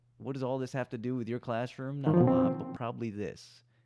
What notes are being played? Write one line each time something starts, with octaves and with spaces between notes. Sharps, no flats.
D#3
F3
B2
C4